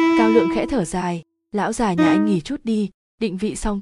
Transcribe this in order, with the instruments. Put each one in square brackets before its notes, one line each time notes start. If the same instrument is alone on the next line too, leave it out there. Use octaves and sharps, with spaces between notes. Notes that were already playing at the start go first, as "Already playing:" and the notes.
Already playing: [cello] E4
D#4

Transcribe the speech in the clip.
Cao lượng khẽ thở dài, lão già nhà anh nghỉ chút đi, định vị xong